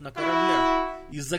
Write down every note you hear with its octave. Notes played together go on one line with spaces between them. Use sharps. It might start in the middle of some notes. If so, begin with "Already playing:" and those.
E4 F#4